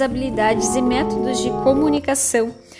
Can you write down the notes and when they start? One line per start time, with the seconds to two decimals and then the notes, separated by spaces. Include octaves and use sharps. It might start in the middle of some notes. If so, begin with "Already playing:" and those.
Already playing: G#3
0.11 B2 D4
0.34 F4
0.51 G#4
0.56 G#3 F#4
0.86 A4
1.01 G#3
1.16 F#4
1.38 F#4
1.47 D3 G#4
1.76 A4